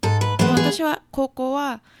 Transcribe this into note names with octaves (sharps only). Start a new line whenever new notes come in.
G#2 A4
B4
E3 G#3 B3 C5
G#4